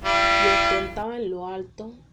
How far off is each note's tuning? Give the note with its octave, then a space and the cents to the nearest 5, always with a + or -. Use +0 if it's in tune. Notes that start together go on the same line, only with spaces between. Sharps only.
G3 +0 F4 -45